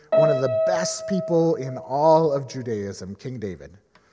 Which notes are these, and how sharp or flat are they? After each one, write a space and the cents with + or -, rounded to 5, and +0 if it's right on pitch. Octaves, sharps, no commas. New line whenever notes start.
E5 -40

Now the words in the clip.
one of the best people in all of Judaism, King David.